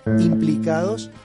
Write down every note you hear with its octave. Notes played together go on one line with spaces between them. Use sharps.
A2